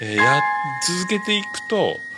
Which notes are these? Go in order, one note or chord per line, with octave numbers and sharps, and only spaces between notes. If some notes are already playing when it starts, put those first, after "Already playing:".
G#5 C6 G#6 C7